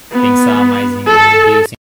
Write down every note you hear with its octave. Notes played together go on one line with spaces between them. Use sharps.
B3
A4